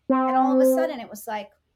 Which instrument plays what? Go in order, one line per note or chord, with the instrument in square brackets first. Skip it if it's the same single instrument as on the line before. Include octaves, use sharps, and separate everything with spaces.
[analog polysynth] C4